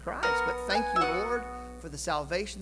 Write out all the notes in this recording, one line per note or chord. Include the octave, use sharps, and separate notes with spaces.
B3 F#4 A#4
F#5
G#5
E5
B3 F#4 F#5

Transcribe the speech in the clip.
Christ. But thank you, Lord, for the salvation